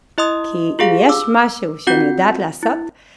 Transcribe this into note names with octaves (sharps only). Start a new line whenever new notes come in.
E4 D#5 C6 D#6
F4 G4 G#4 F5
D6 E6
C4 F4 F#4 F#5 G6
E4